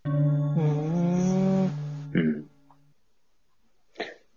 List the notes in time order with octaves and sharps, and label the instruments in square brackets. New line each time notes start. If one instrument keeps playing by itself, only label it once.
[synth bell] D3 C#4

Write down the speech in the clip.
うーん。うん。っ